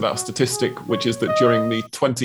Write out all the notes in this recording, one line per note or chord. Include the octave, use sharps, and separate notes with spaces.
F#4
G#4
C#5
D#5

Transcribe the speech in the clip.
that statistic, which is that during the 20